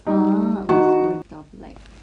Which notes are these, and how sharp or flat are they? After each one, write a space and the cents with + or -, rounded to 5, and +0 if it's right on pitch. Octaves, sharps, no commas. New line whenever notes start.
G3 +5 D#4 +0
E3 -40 D#4 -15 F#4 +0